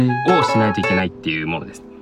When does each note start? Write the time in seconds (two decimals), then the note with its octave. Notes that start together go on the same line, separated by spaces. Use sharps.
0.09 G#5
0.28 C#4 A4 C#5
0.42 B4
0.48 C#4 A4 C#5
0.68 G#5
0.83 A4 C#5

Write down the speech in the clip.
をしないといけないっていうものです。